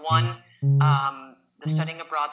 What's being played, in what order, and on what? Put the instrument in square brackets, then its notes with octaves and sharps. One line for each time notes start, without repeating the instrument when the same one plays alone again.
[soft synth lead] A#2
C#3
D#3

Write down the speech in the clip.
One, um, the studying abroad